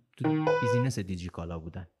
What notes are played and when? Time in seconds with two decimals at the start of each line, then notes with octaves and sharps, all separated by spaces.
0.24 D#3
0.47 B4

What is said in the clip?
تو business دیجیکالا بودن.